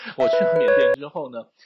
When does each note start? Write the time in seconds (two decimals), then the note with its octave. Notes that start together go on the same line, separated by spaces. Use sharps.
0.20 E5
0.33 B4
0.56 B4
0.68 C#5